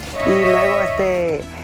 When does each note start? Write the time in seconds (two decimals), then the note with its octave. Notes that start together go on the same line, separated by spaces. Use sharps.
0.16 C#5 D#5 E5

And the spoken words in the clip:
y luego este,